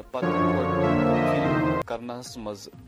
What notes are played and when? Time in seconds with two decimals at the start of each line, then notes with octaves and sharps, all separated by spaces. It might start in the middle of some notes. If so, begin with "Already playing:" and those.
0.22 F#2 D3 F3 C#5
0.83 F2 D3 F3 A#3 E5
1.13 D#5
1.44 E2 C3 D#3 C5